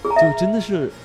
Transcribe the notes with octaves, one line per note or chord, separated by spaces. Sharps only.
G#4
A#5
E5